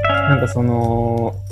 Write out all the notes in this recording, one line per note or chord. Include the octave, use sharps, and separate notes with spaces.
C#4 E5 F5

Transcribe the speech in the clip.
なんかその